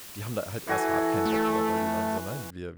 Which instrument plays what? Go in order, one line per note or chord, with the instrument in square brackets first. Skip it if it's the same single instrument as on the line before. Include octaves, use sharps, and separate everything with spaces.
[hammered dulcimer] E3 F#4 G#5 [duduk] A4
[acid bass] A3